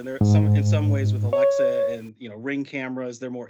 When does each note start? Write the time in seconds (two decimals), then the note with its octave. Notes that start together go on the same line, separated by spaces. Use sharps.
0.21 G#2
1.33 C#5